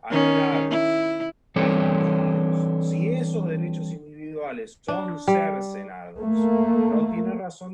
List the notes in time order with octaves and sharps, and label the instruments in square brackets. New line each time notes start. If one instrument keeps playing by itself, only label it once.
[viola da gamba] D#3 C#4
E4
[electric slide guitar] E3 G3 C4 D4 A4 C#5
[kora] D4
G3
[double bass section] A3 A#3